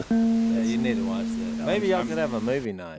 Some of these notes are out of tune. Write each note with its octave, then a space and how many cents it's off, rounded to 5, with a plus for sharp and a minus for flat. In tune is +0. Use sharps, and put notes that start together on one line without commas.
A#3 -40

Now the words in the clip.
Yeah, you need to watch that. Maybe y'all could have a movie night.